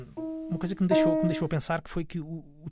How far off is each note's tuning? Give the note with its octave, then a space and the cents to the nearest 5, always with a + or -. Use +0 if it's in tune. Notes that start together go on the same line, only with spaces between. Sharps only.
D#4 +45
D#4 +15